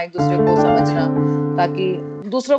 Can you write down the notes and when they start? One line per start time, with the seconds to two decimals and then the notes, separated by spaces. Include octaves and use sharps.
0.18 D3 F5
0.38 A3
0.47 A5
0.56 D4 G5
0.67 F5
0.77 D3 G5
0.96 C4
1.16 D3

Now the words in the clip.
एक दूसरे को समझना ताकि दूसरों